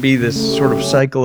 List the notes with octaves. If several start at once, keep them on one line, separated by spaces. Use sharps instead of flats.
C#3
A3
G4
F#3
C#4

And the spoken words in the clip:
be this sort of cycle